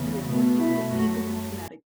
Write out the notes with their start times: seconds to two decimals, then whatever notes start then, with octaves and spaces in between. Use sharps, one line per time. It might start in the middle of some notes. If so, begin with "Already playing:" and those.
Already playing: E2 C#3
0.27 B2 A3 B3
0.59 E4
0.91 F#2 F#3 A3 F#4
1.22 A3